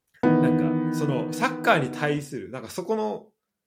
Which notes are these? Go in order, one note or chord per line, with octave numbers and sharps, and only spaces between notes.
D#3 E3 B3